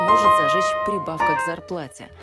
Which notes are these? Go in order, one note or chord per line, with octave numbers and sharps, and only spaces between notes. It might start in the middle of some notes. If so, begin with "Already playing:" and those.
Already playing: D#5 A#5
C6
C6
D5 A#5
C5